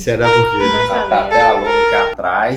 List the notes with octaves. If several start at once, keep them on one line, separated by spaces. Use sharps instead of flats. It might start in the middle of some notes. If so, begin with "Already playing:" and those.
A#4
B4
A4
A#4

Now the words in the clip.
Será por quê, né? Ah, tá até a logo aqui atrás.